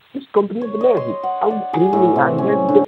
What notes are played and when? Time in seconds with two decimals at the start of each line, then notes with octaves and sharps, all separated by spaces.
0.61 C#5
0.81 D#5
0.97 C6
1.23 F#5
1.50 D5
1.73 G#4
1.93 A2
2.16 C3
2.38 C#4
2.69 D3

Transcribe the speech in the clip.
Isso compreende mesmo. Há um crime, às vezes